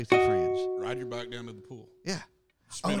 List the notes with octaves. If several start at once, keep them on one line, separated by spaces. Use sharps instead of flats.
F#4 D#5